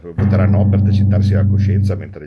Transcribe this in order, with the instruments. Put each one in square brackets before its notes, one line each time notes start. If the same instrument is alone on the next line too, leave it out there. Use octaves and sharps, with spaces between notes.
[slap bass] G2 B2 G#3